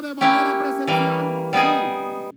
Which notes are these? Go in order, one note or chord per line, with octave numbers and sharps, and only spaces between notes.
A#3 C#4 E4 G4
E3 G3 A#3
G3 B3 D#4 G#4